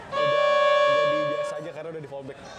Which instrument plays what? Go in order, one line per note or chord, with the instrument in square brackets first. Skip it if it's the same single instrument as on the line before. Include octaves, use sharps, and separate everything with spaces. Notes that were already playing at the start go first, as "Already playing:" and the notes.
[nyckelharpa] C#5 D5